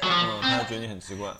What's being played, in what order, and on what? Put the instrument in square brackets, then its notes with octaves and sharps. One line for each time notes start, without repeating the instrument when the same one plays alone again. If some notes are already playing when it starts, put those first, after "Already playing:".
[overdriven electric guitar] F#3
F3
C4